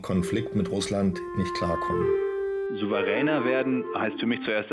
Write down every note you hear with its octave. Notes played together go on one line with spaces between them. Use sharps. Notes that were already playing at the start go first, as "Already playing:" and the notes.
F4
G4
F4
A4
G4
A#4
A4
D4
E4
F4
G4
A4
A4
F4
E4
D4
C4